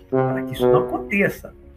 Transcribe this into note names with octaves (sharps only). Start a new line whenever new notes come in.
C3
B2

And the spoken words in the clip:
para que isso não aconteça.